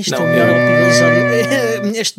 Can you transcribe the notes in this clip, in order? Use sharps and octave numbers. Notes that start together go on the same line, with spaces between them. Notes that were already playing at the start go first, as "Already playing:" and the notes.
B2 D5